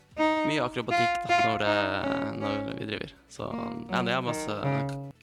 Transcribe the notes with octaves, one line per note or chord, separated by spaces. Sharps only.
D#4
F4
F4
D#4
C#4
C#4
A#3
F#3
D#3
C#3